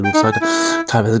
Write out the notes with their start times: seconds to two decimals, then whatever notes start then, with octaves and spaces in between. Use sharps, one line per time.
0.05 G5
0.14 D#4
0.23 A4
0.32 G#5
0.41 E4